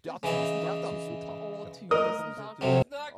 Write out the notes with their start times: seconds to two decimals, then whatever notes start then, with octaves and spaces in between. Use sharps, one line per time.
0.23 C#3 E3 D#4
1.91 A#4 D#5 D#6
2.61 F2 C3 F#3